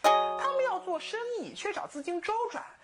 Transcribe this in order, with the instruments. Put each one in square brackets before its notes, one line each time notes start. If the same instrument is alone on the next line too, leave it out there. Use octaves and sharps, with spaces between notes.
[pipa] F#3 G#4 D#5